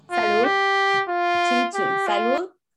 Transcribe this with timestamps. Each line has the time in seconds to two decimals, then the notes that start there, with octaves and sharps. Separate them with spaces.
0.12 F4
0.44 G4
1.09 F4
1.75 G4
2.07 F4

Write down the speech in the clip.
Salud. Chin, chin. Salud.